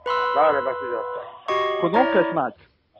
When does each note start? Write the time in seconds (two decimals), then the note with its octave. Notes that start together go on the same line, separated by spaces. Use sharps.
0.06 B4 B5 C6 E6
1.48 F#4 G4 D#5 C#6
1.94 E4 C#5 D5 A#5